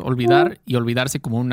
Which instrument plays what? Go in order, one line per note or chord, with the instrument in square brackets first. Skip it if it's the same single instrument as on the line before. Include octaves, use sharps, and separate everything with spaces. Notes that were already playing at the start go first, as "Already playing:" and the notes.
[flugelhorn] F4